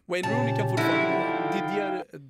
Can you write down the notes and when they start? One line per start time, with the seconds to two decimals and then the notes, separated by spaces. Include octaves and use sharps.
0.23 A#2 C#3 C#4 G4 A5
0.77 D3 F3 F#3 E4 G4 F#5 A#6
1.23 D#4 F5 G5